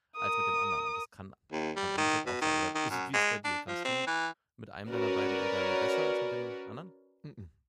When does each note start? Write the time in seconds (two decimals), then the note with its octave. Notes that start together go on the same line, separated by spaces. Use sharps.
0.17 A#4 D#6
1.52 D#2
1.76 G3
1.98 D#3
2.26 B2
2.41 D#3
2.75 D#3
2.90 F#2
3.14 G#3
3.44 D4
3.68 F3
3.85 C4
4.07 E3
4.89 C#4 F#4 A#4 B4 C#5 D5